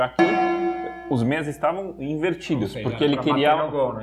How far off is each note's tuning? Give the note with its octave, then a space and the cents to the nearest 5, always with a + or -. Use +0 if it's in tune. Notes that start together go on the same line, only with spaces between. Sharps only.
F4 -30 F#5 +0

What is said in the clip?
aqui. Os meias estavam invertidos, seja, porque ele queria, gol, né?